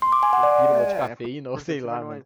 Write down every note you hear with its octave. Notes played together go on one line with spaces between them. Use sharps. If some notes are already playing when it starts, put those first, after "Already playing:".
C6
D6
G#5
F#5
D5